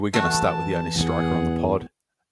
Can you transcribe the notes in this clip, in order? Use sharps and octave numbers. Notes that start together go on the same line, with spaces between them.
E3 A3 F#4 A5
E2 G#4 F#5